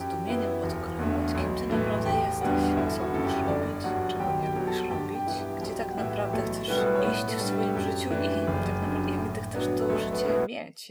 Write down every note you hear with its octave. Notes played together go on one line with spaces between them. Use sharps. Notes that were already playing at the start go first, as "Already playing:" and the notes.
Already playing: F#2 G4 G5
E3 B3 E4
E1
E2 D3 A3
B1
A2 E3 A3
E1 G4 G5
E2 D3 G3 B3 F#4 F#5
G1 E4 E5
F#4
F#2 C#3 A4
G4
G1 D4 D5
G2 F#3 F#4 F#5
B1 G4 G5
G4 G5
B2 F#3
A4 A5
G2 G4 G5
G4 G5
E3 B3 E4
G4 G5
B1 G4 G5
F#5
A2 E3 E4 E5
G4
B1 A3 A4
B2 G3 B3 E4 B4
A4
B3 B4
C#5
A2 B3 B4
A3 A4
G3 D4
G4
A4
F#2 G4
E3 A3 D4
F#1
F#2 D3
A2
F#3 B3 D4
B4
B1 A3 A4
B3 B4
B2 F#3 B3 E4 B4